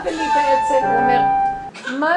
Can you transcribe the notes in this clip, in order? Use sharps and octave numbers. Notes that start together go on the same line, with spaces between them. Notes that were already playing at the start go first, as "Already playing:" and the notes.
A5
C#3 G3 B3 G5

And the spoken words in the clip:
ולי בעצם? הוא אומר, מה